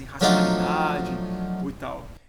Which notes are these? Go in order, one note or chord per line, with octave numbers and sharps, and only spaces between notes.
F3 F#3 A3 D4 D#4 F4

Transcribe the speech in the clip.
em racionalidade ou tal.